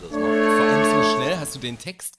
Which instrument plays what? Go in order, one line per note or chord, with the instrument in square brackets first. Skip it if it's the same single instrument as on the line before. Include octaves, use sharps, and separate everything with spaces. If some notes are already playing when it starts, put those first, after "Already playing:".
[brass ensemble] A3 D4 C#5